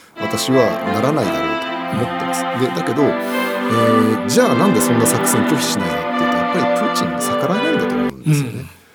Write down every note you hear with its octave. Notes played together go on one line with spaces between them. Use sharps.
F3 A3 C4 E4
E4
F4
E4
F3 C4
G3 B3 D4 E4
C5
D5
E3 G3 B3 D4 C5
F3 B3 D4 B4
D5
D5
D5
D3 G3 B3 D5
B4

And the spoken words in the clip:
私はならないだろうと思ってます。でだけど、えーじゃあなんでそんな作戦拒否しないのっていうとやっぱりプーチンに逆らえないんだと思うんですよね。